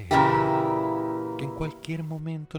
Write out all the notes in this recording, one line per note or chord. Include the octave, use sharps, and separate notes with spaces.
A#2 C#3 E3 A#3 E4 G4